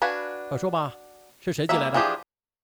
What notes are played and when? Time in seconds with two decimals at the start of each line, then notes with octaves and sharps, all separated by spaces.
0.02 D4 F#4 B4 F5 G#5
1.69 G3 G#3 A#3 E4 E5
1.94 E3 F3 D4 G4 G#4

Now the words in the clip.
快说吧，是谁寄来的？